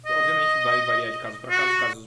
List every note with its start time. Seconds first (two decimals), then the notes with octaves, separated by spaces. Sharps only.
0.06 D#5
1.50 F#4